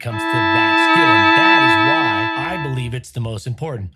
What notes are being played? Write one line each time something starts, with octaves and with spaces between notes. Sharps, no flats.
E4 A5